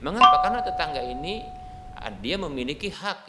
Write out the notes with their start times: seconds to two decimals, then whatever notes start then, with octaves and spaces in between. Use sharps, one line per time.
0.21 F#5 C6 D6